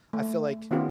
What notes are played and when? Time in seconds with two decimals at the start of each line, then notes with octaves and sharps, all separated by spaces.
0.13 A3
0.71 D#3 B3 C#4 F4 G4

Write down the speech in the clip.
I feel like